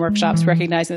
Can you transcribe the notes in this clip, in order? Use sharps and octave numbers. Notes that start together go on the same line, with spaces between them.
G#3
E3